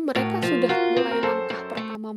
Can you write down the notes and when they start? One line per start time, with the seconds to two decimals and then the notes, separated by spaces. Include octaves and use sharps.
0.15 A2 F#4 A#4
0.42 F3
0.69 F4 F#4 A#4
0.96 C4
1.11 A#4
1.23 F#2 A4 C5
1.50 F#2
1.77 A3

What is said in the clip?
mereka sudah mulai langkah pertama